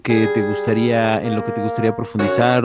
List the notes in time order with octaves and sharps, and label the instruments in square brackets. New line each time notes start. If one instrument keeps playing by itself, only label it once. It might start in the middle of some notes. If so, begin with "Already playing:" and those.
[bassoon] G3 [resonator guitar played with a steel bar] G#4
[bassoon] A#3
[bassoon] C#4 [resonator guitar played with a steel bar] F#4 C#5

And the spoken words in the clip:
que te gustaría, en lo que te gustaría profundizar